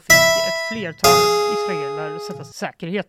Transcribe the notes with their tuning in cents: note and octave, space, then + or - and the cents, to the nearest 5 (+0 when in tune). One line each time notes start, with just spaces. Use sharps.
E5 +0 B5 +0
G#4 +0 F5 -30